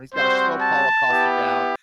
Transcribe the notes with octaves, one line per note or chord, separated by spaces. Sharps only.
G3 C4 F#4 C5
A5
B3 E4 G4